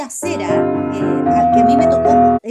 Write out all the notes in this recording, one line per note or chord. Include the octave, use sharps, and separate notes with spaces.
G2 D5
D3 G3 C4 F4 D#5
G2
D3 G3 C4 F4
E2 F5
B2 G#3 F5
E2 E5
B2 G#3 F5